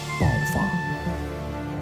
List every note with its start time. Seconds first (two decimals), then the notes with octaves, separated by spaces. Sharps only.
0.08 C6
0.24 A2 A5
0.36 D3
0.40 A5
0.49 F3
0.56 G3 A5
0.73 F3
0.90 D3
1.06 F3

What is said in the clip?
爆发，